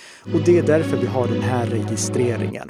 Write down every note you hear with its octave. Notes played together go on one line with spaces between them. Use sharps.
G#2 F#3 B3 B4
C#4 C#5
B3 B4
A3 A4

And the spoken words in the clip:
Och det är därför vi har den här registreringen.